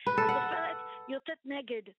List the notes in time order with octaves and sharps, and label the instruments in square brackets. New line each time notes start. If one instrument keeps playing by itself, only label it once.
[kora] B4
A4
F#5